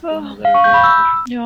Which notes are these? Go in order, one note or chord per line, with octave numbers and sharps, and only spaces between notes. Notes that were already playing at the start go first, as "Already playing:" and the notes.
F5
C#6
G6
B5
E6